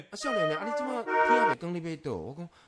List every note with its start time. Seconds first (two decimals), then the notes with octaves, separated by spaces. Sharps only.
0.22 D#5
0.60 D4
1.06 D#4 F#4 A#4